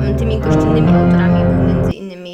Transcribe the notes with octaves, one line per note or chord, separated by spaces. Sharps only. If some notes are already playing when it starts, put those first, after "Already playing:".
Already playing: D2 C3
G1 F2 C3 D#3
F3
G1 F2 C3